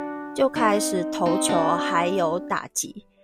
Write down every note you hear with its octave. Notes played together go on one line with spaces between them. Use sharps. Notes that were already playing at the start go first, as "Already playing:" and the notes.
Already playing: D4 F#4
C4 D#4
C4 D#4
D4 F#4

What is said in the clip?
就开始投球，还有打击，